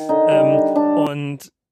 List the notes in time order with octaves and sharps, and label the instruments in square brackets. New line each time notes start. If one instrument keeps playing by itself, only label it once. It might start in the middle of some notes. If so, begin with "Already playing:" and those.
Already playing: [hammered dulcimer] D#3
D3 D#4
G3
D3
G3 D4